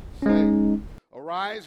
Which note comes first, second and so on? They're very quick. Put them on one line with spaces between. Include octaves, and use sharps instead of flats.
C#4 G#3 D#4